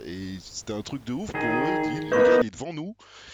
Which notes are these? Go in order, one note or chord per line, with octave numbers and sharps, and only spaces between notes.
D#3 G#4
A#3 B3 D#4 B4 C#6